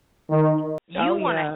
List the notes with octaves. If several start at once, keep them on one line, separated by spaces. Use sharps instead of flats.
D#3